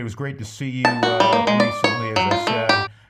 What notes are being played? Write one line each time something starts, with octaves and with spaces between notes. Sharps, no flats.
A5
F#4
G3
A#3
G#3
D5
C#5
F#3
F4
A3
G4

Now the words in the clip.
It was great to see you uh, recently. As I said,